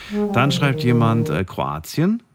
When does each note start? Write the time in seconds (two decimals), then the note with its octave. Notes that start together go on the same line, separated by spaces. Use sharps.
0.09 G#3
0.27 G3
0.44 F3
0.57 D#3
0.70 D#3
0.84 D#3
0.98 D3
1.15 D#3